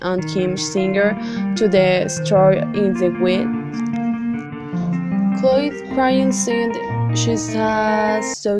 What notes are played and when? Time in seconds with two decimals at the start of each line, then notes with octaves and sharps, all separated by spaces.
0.18 D#3
0.39 D#3
0.57 D#3
0.77 F4
0.98 G3
1.17 A#3
1.36 G3
1.56 F4
1.77 D#3
1.97 C5
2.17 D#3
2.36 D#3
2.55 A#3
2.75 A#3
2.95 F4
3.15 A#3
3.34 D3
3.54 D3
3.73 A#3
3.93 A#3
4.14 A#3
4.34 D3
4.52 D3
4.73 F3
4.93 C4
5.12 G3
5.32 C4
5.52 A#4
5.71 G4
5.91 C4
6.10 G3
6.30 C4
6.50 A#4
6.70 A#4
6.90 A#2
7.09 D#4
7.29 D#4
7.48 A3
7.69 A3
7.88 A#4
8.08 C4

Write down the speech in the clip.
and Kim Singer to the store in the wet. Khloe crying said she's uh, so